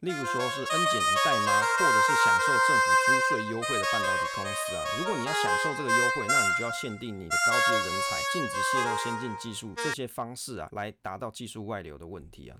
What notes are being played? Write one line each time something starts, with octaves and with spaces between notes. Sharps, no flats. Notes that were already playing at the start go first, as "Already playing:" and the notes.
F4
C5
C#5
C#5
D#5
D#5
D#5
C#5
C#5
C5
A#4
C5
A#4
C5
D#5
C#5
C5
C#5
D#5
D#5
C#5
A#4
G#4
C5
C5
F5
F5
C#5
C#5
C5
G#4
A#4
A#3